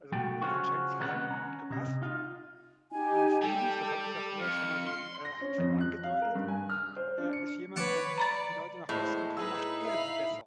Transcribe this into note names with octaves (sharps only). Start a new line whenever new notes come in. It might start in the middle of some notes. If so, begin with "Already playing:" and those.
B1 A3 F#4 G5
C#3 F3 F#3 C#4 F4 F#4
C2 D#3 D#4 F4 B4 F#5
C#4 A#5
C3 D#5
D#4 F4
D#4 G4 G#5
G3 A4 G5
F2 F6 C#7
C6
A#6
C#4
F2
F#6
F5
A#4
G2
G#5
F6
C5
D4
C#7
B4 C#5 F#5 A5 D6
D5 A#5 B5 A6
E2 A2 G#3 C5
D#4 E4 G#4 B4 E6
E5 F5 B5